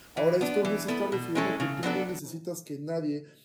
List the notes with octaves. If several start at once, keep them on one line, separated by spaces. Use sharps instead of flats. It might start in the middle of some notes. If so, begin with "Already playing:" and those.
E3
B3 D4
E3
B3 E4 A4
B2
G#3 C#4 E4 A4
C#3
F#3 B3 D4 A4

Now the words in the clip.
Ahora, esto no se está refiriendo a que tú no necesitas que nadie